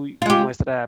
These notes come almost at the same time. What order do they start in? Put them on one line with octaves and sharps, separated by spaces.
F4 G#3 G4